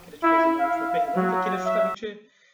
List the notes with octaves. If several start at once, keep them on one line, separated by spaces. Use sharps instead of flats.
E4
F5
F#3
E5